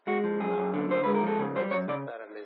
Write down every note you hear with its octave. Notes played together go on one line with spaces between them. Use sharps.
G#3 F#4
F3
F#2 G#4
F#2
D3
D3 C5
G#3 B4
A#4
F3 A4
C#3 G#4
G3 C5
F#2 C#5
C#3 D5